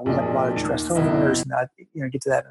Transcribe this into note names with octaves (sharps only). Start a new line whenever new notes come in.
A#1 A#2 D4 G#4 D#5
D#2
F#1 B1 C3 E4 D#5